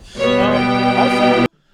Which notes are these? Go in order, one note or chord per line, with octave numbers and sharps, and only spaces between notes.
B2 G3 B3 C#5
G5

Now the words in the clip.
Um, right. Also,